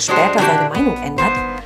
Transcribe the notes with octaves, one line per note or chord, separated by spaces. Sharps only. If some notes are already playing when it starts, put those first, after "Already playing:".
F#3 G#3 D4 F#4 G4 C5
D3 D4 E4 F#4 G4
B3
D#3 B3 C5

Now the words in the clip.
später seine Meinung ändert